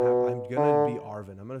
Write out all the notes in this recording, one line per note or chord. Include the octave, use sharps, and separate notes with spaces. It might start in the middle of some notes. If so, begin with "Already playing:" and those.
Already playing: B2
D3